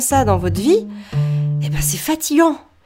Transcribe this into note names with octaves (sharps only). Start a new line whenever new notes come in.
G1 F#2
G#3
D3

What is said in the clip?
ça dans votre vie, eh ben c'est fatigant.